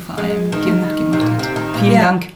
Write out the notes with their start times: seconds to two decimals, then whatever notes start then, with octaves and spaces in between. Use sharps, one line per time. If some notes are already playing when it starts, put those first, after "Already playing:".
0.18 G#3
0.52 D#3
1.13 C3
1.21 A#2
1.39 C3
1.56 D#3
1.74 A#2